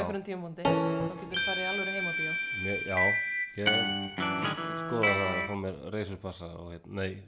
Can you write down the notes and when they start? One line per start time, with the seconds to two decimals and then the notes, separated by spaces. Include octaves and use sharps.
0.65 E3 C#4 A4 A#4
1.34 G6 D7 G7
2.97 B6
3.67 G2 F#5
4.18 F#2 E3 D4
4.42 A2 D3 D#3 G3 G#3 G#4
4.58 E3
5.03 G3 E4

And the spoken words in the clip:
einhverjum tímabundi. Þá getur þú farið alvöru heimabíó. Já, ég skoða það að fá mér reysurpassa og heit, nei,